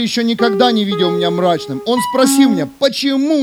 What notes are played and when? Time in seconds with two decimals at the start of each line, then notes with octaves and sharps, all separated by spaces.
0.39 G4
0.91 G#4
1.97 B5
2.23 C#4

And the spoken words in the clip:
еще никогда не видел меня мрачным. Он спросил меня, почему